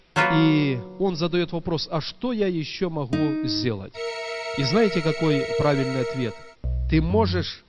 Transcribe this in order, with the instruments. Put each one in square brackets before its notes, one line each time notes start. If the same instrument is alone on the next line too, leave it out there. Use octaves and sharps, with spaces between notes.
[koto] F#3 A#3 F4 F#4 B4
[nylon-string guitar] D#4
[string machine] A#4 E5 C#7
[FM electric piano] B1
F#2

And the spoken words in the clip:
и он задает вопрос, а что я еще могу сделать? И знаете, какой правильный ответ? Ты можешь